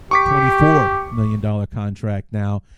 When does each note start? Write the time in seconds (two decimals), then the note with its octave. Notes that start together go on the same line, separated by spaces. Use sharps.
0.11 G4 C#6 D6 B6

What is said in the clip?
twenty four million dollar contract now,